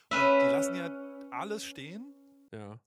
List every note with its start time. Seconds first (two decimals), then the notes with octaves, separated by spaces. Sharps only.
0.11 C#4 B4 E5